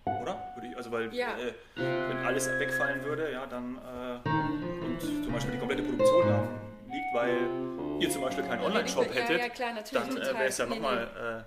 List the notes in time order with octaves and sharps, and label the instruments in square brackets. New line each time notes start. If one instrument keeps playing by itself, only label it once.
[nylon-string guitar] F#5
[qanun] C3 F4 A#5 [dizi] F#6
[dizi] G#6
G#6
[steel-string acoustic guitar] D#3
D4
F3
E3
D4
C#3
B3
D4
C5
G#2
[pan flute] F#5
[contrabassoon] C3 [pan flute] F4
[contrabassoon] D2
[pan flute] F5
[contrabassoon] F#2
[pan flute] A4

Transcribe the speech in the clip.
oder? Ich, also weil ja. äh, wenn alles wegfallen würde, ja, dann äh, und zum Beispiel die komplette Produktion lahm liegt, weil ihr zum Beispiel keinen Online-Shop hättet, ja, ja, klar, dann äh, wäre es ja nochmal